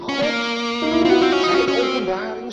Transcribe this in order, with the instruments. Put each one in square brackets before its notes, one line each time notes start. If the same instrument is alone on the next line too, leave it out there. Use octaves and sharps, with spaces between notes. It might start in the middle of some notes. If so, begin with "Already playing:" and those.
Already playing: [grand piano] F4
[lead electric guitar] C#4
A#3
[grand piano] D#4
E4
[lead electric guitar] C4 [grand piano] F4
[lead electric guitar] B3 [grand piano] F#4
[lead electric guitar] C4
C#4
D#4
[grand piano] F4
[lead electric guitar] C#4 [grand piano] F#4
[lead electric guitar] C#4
C4